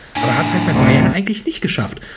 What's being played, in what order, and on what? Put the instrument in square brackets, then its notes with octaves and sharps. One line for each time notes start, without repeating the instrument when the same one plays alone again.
[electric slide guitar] A2 D4 G#5
[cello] D2 C3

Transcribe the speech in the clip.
Aber er hat es halt bei Bayern eigentlich nicht geschafft.